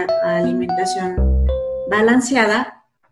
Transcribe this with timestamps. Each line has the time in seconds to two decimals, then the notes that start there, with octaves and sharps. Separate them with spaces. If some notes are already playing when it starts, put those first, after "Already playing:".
0.09 E5
0.44 B3
0.69 F#5
1.18 C2
1.49 C5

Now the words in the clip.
alimentación balanceada